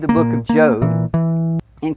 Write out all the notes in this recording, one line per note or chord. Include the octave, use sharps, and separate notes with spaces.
A#3
A#2
A#3
A#2 E3
E3